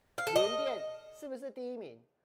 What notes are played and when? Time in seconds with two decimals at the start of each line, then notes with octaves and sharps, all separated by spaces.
0.18 F5
0.27 A4
0.36 D#5